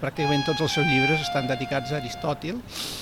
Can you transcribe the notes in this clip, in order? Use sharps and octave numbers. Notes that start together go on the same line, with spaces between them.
G#5
G5
F5